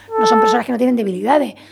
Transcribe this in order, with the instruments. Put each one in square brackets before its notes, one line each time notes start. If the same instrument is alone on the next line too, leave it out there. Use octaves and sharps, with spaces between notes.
[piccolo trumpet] A4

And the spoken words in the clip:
no son personas que no tienen debilidades,